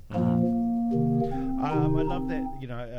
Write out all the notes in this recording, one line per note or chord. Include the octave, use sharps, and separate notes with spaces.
A#2 F3 A#3
C3 D#3
C4
C3 D#3 D#4
C4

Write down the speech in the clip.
Mm-hmm. Um, Um, I love that. You know,